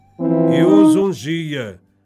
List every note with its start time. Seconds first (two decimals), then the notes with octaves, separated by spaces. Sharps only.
0.20 E3 F3 C4
0.66 D#4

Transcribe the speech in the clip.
e os ungia